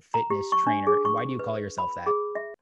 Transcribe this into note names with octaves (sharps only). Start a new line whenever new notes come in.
A#5
G4
C#6
D4
G#4
C#6
B4
B5
G#4
E5